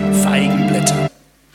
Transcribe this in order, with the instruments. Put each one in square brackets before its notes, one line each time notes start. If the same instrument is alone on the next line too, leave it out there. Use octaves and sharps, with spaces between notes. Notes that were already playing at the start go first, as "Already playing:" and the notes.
Already playing: [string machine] D#2 D3 G3 E5
F5
E5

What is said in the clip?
Feigenblätter.